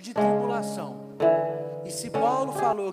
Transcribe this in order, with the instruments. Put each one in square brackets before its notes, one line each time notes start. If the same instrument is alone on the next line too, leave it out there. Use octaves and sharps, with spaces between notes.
[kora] C#3 G#3 D4
D3 E3
D3 C#4
G4 G#4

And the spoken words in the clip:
de tribulação. E se Paulo falou